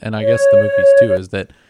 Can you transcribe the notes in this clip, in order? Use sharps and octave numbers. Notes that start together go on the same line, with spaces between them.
C#5